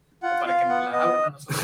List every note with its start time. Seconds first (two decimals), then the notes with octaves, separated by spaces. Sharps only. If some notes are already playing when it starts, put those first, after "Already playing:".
0.23 F4 F#5
0.46 F4 F5
0.69 B3 F#5
0.92 B3 D#5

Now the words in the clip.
o para que nos la abran a nosotros.